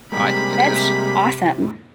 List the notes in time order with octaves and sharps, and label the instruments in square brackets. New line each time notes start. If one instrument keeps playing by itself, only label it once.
[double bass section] C3 [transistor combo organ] G3 G#3 A#3 [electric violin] B5 B6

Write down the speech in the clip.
Oh, I think it That's is. awesome.